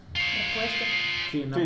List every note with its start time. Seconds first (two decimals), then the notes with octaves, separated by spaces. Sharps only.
0.16 F4 C#5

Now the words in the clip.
repuesto. Sí, una Sí,